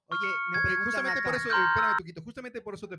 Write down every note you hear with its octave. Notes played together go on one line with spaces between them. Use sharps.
C#6 F6
C#7
G#6
A#6
A#5 C6 F6 G6
E6